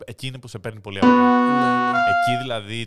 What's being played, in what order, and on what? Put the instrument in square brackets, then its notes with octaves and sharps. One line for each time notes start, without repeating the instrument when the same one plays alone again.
[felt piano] B3 [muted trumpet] F#4
[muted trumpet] F5